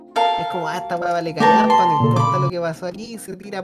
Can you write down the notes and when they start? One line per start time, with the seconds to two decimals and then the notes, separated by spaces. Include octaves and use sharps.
0.16 A4 A#4 F5
1.40 A3 G4 A#4 B4 A5
1.70 A5 C6
2.00 A#2 C#3 A4
2.16 C#3 B5 D6